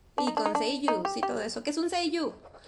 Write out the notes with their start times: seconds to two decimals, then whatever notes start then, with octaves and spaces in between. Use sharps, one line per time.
0.18 D4
0.27 D#4
0.37 D4
0.46 D#4
0.55 D4
0.88 D#4
1.05 G4
1.23 G4